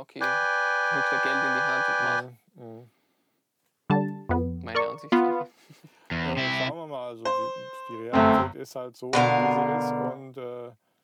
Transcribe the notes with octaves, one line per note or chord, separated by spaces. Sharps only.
B4 D5 G5 G#5
D3 G3 A5
F2 B3
A#4 D5 C#6
B3 F4
E2
C3 E4
C5
G1 F#2 A3 C4
B2 D3 A#4 F5